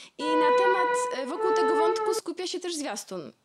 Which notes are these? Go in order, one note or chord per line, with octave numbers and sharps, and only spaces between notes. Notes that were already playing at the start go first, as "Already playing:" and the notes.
B4
A4